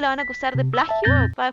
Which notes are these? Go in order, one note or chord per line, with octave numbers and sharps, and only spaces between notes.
B6
C3
E6
E5 A5
F2 A#2 C4 G6 A6 A#6